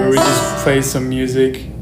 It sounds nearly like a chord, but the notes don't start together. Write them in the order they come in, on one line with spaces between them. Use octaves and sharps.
E4 F#4 G3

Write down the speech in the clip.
where we just play some music